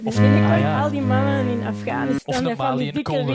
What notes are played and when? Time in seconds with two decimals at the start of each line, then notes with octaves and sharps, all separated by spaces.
0.15 G#2
1.01 G#2
1.88 C#3